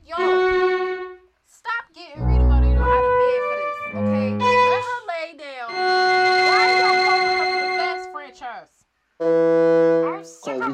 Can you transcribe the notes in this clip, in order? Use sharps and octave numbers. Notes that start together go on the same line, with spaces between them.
F#4
B1
B4
D5
G#2
B4
F#4 C7
E3